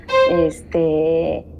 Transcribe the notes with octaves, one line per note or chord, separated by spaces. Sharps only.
C5